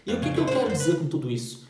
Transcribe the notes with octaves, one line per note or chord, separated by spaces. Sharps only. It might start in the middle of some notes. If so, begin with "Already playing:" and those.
F2
C#3
D3 B4
C5
D3
F#2 C5
B4